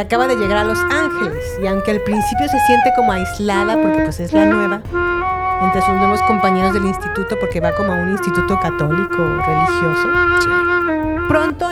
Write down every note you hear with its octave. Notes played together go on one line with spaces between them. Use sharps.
F4
B4
D5
B4
A#5
G#5
F#5
F#5
G#5
F#5
F5
F4
D#4
D#4
F4
F4
F#4
F4
F#4
G#4
A#4
B4
D#5
D5
G#4
F4
F#4
F4
F4
F4
F#4
F4
D#4
F4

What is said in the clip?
acaba de llegar a Los Ángeles y aunque al principio se siente como aislada porque pues es la nueva, entre sus nuevos compañeros del instituto porque va como a un instituto católico o religioso, Sí. pronto